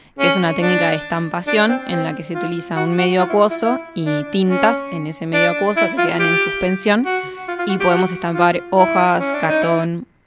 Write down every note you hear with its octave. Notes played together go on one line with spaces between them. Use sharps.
C#4
D4
D4
C4
C4
F4
F#4
F#4
F4
E4
E4
E4
D4
C#4
D4
E4
F4
G4
F#4
F4
F4
F#4
G4
F#4
F4
E4
C#4
D4
D#4
E4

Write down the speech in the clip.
que es una técnica de estampación en la que se utiliza un medio acuoso y tintas en ese medio acuoso que quedan en suspensión y podemos estampar hojas, cartón,